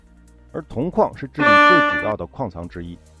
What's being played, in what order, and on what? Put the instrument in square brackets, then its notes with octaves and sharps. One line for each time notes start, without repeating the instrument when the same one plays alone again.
[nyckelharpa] D4 D5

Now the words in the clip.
而铜矿是智利最主要的矿藏之一，